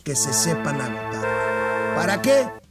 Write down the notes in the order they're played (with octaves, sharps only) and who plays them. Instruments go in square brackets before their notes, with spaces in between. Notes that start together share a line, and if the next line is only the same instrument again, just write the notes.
[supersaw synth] A2 A3 A5
[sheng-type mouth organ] A#4 C5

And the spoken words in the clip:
que se sepan agotados. ¿Para qué?